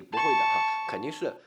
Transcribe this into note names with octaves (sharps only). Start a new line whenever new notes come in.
A5 C#6